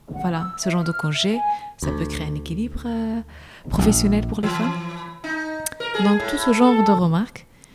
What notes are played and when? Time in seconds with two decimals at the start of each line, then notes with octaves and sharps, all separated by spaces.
0.16 F#5
0.33 E6
0.62 E5
0.80 F6
1.15 E5
1.34 G#5
1.82 D2
3.79 A#1
4.43 E3
5.24 D#4
5.80 A#4
5.95 G#4
6.20 A2
6.62 A4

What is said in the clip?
voilà, ce genre de congé, ça peut créer un équilibre professionnel pour les femmes. Donc, tout ce genre de remarques,